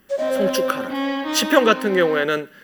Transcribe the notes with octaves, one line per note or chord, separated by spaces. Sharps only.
C#5
C4 D#5
C5
C#5
C5
C#4
D#4
C4